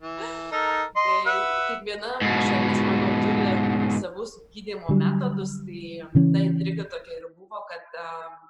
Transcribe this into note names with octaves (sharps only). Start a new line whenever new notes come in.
E3
D#4 A4 A#4
D#5 C6
B4 E5 F#5
G#2 B2
D3 F#3 G3
C#3 E3 C#4